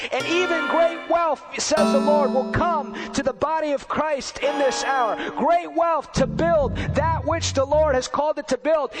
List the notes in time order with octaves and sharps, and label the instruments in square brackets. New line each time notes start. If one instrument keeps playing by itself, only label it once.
[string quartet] C4 F4 D5 [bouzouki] A#4
[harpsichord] G3 A3 A4
[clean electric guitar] D4 A#4 C#5 [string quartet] G#5
[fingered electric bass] C2 D3 F3 A3
G1 E2 G2
E2 A2 D3 D#3
F#2
D2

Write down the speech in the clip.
And even great wealth, says the Lord, will come to the body of Christ in this hour. Great wealth to build that which the Lord has called it to build.